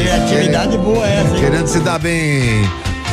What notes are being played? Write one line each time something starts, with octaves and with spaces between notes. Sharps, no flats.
A2 E3 A3 C4 D5 F5
B4 D5
B4 D5
A2 F3 C4
A2 E3 A3 C4 B4
A4
G4 B4
B2 B3 A4